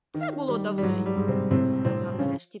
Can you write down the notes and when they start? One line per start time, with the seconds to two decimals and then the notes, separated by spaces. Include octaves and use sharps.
0.14 D#3
0.48 D#3 G3
0.78 G3
0.82 G#2 F#3
1.06 G3
1.17 G#2
1.28 C3 C4
1.51 A2 C3 C4
1.85 A2 C3 C4
2.19 C#3 C#4